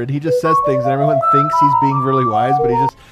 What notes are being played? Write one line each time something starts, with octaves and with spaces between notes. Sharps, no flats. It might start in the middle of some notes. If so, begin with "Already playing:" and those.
B4
C#6
D5
F5
E5
E6
B5
A#5
D6
F#5
A#4
A#5